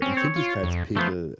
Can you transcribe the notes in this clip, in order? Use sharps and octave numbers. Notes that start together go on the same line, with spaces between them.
C4 C#4
C#5
F4
F2
F3 A3 B3 C5